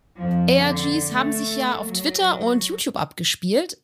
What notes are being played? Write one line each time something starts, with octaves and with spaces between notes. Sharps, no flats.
F2 F3
D3
A3
F#3